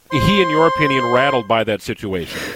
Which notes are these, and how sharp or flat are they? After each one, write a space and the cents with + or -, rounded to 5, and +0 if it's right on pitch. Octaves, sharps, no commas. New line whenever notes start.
C5 +20 C6 +0